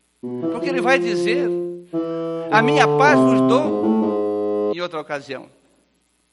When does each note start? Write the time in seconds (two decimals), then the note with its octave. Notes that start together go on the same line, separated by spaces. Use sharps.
0.23 B2
0.42 E3
0.62 F3
1.93 E3
2.51 D3
3.07 C3
3.64 G#2
3.83 A2
4.01 G#2